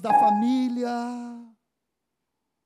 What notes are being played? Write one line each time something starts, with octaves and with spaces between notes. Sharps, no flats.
G#5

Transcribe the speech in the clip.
da família.